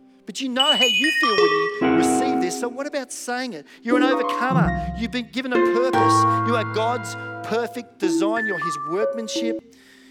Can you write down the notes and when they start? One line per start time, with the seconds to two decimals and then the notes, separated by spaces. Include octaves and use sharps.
0.60 F#7
0.83 D#7
1.04 A#6
1.23 D6
1.38 G#4
1.81 C4 E4 F#4 G#4 A#4 F#5
3.91 D4 E4 G#4 B4 C#5
4.11 F5 A#5 C#6 D#6
4.23 C6 C#6
4.50 D#3 F3 F#3
4.64 C2 F5 A#6
5.55 F4 C5
5.93 A2 A#4 B4 F5 G5 C#6 G6
8.03 E4
8.37 A6
8.62 D6
9.02 C#5
9.36 E4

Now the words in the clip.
But you know how you feel when you receive this. So, what about saying it? You're an overcomer. You've been given a purpose. You are God's perfect design, you're His workmanship.